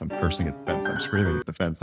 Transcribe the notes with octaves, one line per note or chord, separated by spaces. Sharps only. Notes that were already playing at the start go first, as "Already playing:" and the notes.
G3 D4 G4
C#3
G3 D4 G4
G6
C#3 F#6
G6
F#3 B3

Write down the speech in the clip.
I'm cursing at the fence. I'm screaming at the fence.